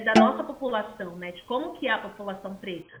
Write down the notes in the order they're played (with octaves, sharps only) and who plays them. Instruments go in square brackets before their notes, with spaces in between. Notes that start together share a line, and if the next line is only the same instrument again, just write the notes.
[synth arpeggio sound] A3 F4 E5 F#5 G5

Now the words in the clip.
da nossa população, né? De como que é a população preta.